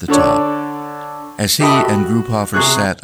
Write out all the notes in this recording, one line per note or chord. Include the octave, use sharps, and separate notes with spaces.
D3 A4 C#5 D5
G4 A4 D#5 E5 B5
F#4
C3 G#4 C#6 F#6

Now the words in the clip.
the top. As he and Grubhofer sat